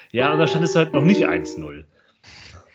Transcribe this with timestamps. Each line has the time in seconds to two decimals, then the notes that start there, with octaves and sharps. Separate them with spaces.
0.19 F#4 G4 D5 G#5 A5
0.94 D4 D#4 F#4 A#4